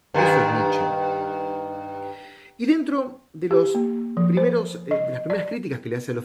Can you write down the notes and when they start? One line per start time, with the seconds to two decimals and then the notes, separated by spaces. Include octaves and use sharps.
0.14 G2 D#3
3.51 G4
3.75 A#3
4.17 F3
4.37 C5
4.91 D#5
5.30 D5